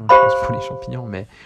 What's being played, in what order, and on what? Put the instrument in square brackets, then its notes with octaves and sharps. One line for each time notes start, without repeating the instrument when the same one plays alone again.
[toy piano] G4 C5 F5 B5